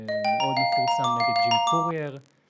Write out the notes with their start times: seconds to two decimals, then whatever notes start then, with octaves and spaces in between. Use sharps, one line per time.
0.08 D#5
0.25 G5
0.40 A#5
0.57 F5
0.72 F5
0.88 A#5
1.04 D6
1.20 F5
1.36 F5
1.51 A#5
1.67 D6